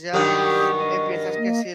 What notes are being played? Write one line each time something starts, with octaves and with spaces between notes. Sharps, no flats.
G2 D#3 F#3 G4 A#4 D#6
C#6
D#5
A#3